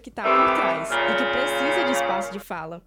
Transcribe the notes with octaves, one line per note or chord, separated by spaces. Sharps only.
C3 D#3 E3 G3 A3 E5
A#2 C#3